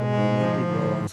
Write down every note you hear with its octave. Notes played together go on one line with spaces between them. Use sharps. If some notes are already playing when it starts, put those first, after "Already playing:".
Already playing: B2 G#3
G#2
F3
G#2 D3